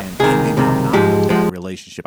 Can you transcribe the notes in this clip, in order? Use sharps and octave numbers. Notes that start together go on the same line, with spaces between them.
C#2 C3 D#3 G#4
C#2 C3 D#3
G#2 F3 G#3 G4
F3 G#3